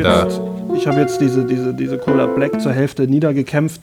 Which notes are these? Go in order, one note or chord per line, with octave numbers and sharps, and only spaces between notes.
F#3 A3 A#4
F4 F#4
F#4 F5
B4
C4 E4 F4 A4 B4
A3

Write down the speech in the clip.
da ich habe jetzt diese, diese, diese Cola Black zur Hälfte niedergekämpft.